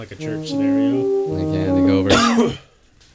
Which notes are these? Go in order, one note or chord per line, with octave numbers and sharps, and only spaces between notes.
D#3
C#4
G4
D#3
C#4
A#3